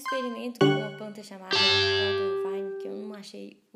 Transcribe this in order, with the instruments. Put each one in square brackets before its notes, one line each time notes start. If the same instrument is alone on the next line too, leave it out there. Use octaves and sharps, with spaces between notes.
[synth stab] C6 G6
D3 G3 G4 C#5 C#6 F#6
[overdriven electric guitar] G4 A5